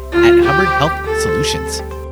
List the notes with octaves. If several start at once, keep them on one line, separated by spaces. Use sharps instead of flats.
F4
G4
A4